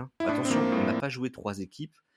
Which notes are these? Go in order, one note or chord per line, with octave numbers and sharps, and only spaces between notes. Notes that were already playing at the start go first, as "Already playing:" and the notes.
E4
A2 D4
C4
F3 A#3
A2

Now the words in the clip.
Hein. Attention, on n'a pas joué trois équipes